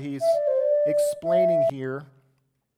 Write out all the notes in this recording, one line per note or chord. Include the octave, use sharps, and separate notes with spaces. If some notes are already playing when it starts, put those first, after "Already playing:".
E5
D5
C5
D5
E5